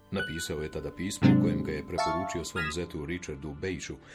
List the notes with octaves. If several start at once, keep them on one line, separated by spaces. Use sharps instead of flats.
F#6
G#2 C3 F#3 G#3 C4 D4
E5 F5 A5 C#6
D#6 F6 G#6 A#6 B6 E7